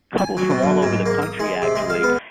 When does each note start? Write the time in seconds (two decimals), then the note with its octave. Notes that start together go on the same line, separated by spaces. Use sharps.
0.18 G#5
0.37 F#3
0.50 B2
0.63 F#2
0.82 G#2
1.06 A#3
1.22 D#6
1.40 G#3
1.62 C3
1.75 G#3
1.90 F5
2.03 B3